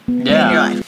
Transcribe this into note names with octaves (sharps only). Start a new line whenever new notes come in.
B3
G#3
F4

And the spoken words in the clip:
yeah. in your life?